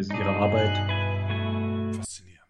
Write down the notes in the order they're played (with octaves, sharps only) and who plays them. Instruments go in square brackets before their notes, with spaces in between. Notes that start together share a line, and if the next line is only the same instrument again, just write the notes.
[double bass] G2 B2 [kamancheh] D4 [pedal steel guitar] D#4 G#4
[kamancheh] G#5 F#6
[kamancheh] E4 [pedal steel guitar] B4 G#5
[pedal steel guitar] A3 F#4 G#5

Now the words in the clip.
ihre Arbeit. Faszinierend.